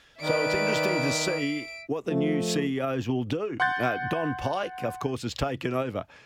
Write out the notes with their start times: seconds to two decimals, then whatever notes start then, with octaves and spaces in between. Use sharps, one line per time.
0.22 D#3 B4 D5 E5 D7
2.09 F3 A3
3.60 F#5 C6 F#6 G6 A6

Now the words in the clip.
So it's interesting to see what the new CEOs will do. Uh, Don Pyke, of course, has taken over